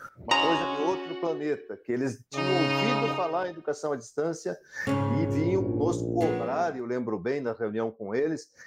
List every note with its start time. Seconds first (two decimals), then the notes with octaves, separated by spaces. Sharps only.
0.31 G#3 C#4 F#4 A#5
2.34 C#3 D#4
4.87 F2 G#2 C#3 C#4
5.26 A#1
6.21 F#3 G#3 B3